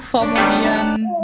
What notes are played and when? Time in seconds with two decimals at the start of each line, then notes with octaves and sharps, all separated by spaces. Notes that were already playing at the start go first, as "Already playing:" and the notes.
0.19 C#4 D4 D5
0.35 D#3 G3 B3
0.60 D#4 A5
0.73 G4 F#5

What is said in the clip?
formulieren,